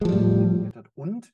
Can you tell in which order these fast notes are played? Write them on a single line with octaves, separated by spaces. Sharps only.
G#3 F3 G3 A2